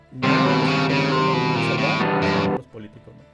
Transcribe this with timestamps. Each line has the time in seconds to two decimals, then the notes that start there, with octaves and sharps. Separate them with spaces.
0.23 G2 C3 D#3 G3 C4 D#4
0.46 B2
0.68 C#3
0.90 C#3
1.12 C3
1.34 B2
1.55 A#2
1.78 A2
2.00 E2 B2 G3 B3 D4
2.22 F#2